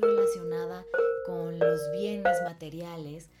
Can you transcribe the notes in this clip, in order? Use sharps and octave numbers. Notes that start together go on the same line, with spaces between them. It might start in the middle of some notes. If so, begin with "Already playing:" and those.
A#4
A#4
C5
A#4
A#4 D5
C5 F5